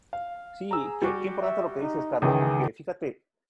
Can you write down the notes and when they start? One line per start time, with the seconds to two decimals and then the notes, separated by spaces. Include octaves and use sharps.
0.13 F5
0.71 G#4 A#5 E6
1.02 G3 F#4 G4
1.42 E5
1.81 D#4
2.22 C#2 D#3 E3 G#4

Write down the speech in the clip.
Sí, qué, qué, importante lo que dices, Carlos, porque fíjate,